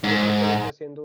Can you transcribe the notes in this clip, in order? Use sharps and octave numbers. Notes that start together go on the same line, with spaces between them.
G#2